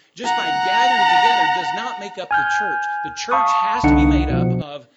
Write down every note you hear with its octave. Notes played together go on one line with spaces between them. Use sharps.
F#5 A#5
G#5 F6 G6
F5 A5 B5 C#6 D#6
C2 D3 D4 D#4 F#5 C#7
B2 F3